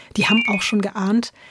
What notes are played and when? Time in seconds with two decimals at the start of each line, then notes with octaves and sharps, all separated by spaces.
0.21 D#7
0.29 F7
0.37 D7
0.45 C#7
0.53 D#7